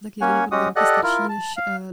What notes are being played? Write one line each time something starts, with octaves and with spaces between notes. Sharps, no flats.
A#3 C#4 C#5 F#5 G#5
G#3 C#4 F#4 G4 F#5 D#6
G4 A4 D5 D#5 F#5 F#6
E4 F4 A#4
A5
F5